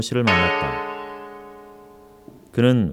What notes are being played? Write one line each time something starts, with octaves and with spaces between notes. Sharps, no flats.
D3 G#3 A4 C#5 D#5